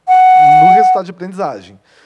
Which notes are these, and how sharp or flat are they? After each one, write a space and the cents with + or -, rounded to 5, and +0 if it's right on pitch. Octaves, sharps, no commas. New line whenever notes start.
F#5 +5